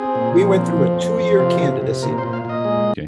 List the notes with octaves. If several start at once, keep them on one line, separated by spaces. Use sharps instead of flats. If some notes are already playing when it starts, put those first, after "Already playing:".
Already playing: C4 G#4
A#2
F3
C4
F2
C4
F2
C3 F4
C3
C3
A#2 A#4
C5
A#2
F5
A#2 D#5
G#3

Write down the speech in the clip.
we went through a two-year candidacy. Okay.